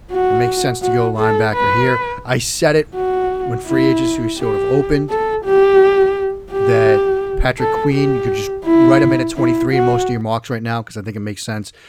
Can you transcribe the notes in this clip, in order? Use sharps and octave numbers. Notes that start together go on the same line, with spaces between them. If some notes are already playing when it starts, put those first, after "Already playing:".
F#4
F#4
A4
B4
F#4
E4
G4
A4
G4
G4
A4
G4
E4
E4
F#4